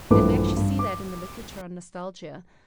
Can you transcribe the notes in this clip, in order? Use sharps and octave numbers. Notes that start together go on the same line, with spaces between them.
A#1 G2 E3 A3 B4 D6
G2
D6